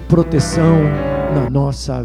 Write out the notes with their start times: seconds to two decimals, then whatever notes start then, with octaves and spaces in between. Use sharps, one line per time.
0.22 E3
0.37 G2
0.52 G2
0.67 G3
0.82 D3
0.98 C#4
1.12 D2
1.28 F#3